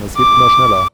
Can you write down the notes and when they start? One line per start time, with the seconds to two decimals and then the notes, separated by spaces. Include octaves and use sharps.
0.17 D6